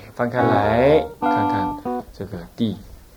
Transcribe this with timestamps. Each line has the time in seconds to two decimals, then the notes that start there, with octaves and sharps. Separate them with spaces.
0.38 B2 C#4 E4 F#5
0.63 D#2 A#4
1.22 B3 D4 B4 F5
1.85 B3 F#4